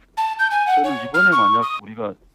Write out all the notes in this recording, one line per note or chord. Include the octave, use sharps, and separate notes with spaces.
A5
G6
G#5
F#5
C#5
F6
C#6
D#6